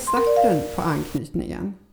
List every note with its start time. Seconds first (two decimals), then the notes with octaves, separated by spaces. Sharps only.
0.07 C6
0.17 A#4
0.27 D5
0.36 F5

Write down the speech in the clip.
starten på anknytningen.